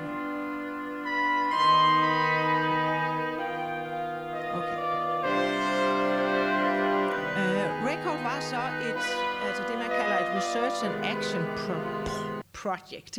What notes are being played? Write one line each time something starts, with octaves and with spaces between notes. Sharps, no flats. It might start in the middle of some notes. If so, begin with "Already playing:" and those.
Already playing: G3 B3 D4 F4
C6
B5
D#3 B3 D#4 C6
B5
G#5
D#3 B3 F4 G5
F5
D#5
D5
C3 G3 D4 F4 C5
C5
B4
D#3 B3 D#4 B4
G#4
F4
G#4
B4
G3 B3 F4 B4
B4
D#5
D5
C3 D#3 G#3 B3 B4
B4
G4
F4